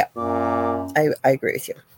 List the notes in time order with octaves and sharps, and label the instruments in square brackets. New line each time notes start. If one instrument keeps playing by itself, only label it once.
[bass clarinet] F#2 [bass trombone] A#2 [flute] D6